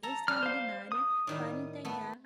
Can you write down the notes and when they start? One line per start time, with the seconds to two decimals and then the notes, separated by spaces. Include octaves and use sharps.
0.03 A4 A#5
0.28 G3 F6
0.43 C5 F5
0.92 D#6
1.27 A2 D#3 G3
1.85 A3 B3